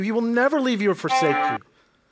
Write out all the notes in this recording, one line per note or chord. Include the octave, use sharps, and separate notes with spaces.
C4 G5
D3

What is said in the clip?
He will never leave you or forsake you.